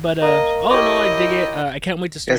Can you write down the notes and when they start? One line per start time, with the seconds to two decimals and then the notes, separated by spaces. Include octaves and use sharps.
0.22 A#3 D#5
0.71 E4 G4 C#5 D#5 D6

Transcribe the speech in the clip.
But uh, all in all, I dig it. Uh, I can't wait to start.